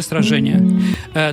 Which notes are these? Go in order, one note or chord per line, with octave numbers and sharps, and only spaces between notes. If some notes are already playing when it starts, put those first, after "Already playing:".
G#3
A3
F#3